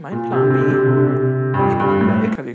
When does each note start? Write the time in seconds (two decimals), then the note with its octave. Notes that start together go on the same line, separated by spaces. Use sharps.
0.12 A#2
0.32 C3
0.42 D3
0.50 C3
0.61 D3
0.70 C3
0.78 D3
0.88 C3
0.97 D3
1.07 C3
1.54 G2
1.59 F2
1.80 G2
2.01 A2